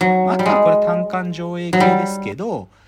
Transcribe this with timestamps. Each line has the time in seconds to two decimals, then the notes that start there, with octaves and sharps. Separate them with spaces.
0.01 F#3
0.39 G3
0.46 G#3
1.73 F#3
1.80 G3